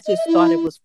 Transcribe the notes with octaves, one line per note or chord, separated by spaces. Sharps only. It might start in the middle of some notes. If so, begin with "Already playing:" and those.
D#5
E5
E4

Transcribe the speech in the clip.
just thought it was